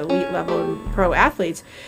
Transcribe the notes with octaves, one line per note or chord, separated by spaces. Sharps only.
C#4
A3 G4
D#1